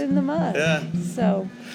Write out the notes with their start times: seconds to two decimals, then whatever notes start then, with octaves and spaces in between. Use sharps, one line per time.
0.11 F#3
0.38 F3
0.66 E3
0.94 F3
1.21 F#3